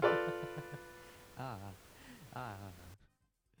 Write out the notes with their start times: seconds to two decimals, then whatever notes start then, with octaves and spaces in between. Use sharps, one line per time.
0.02 F4 A4 B4 D5